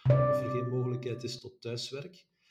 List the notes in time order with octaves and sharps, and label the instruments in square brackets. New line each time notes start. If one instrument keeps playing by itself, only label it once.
[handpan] C3 D5